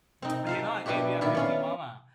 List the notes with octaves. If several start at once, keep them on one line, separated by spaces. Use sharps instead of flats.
C4 D#4
A4 C5 F5
B2 D4 E4 F#4 G4
A#2 D#3 E4 D5
B3 C#4 F4